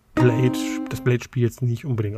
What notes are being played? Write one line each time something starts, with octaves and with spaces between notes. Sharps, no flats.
C4 D#4 A#5